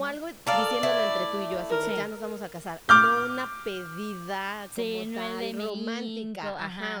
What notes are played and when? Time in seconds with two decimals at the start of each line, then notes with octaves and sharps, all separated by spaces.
0.47 A4 A#4 D5 F5
0.83 A3 E4
1.69 A#4
2.89 D6 F6 G6